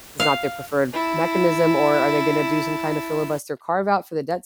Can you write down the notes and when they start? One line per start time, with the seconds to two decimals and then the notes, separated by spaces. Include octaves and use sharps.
0.20 F5
0.93 E4 A5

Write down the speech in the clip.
It's not their preferred mechanism. Or are they going to do some kind of filibuster carve out for the debt